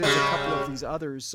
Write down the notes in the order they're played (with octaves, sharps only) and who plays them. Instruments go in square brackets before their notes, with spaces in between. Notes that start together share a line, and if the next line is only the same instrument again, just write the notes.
[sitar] C#3 G3 G#3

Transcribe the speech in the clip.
is a couple of these others,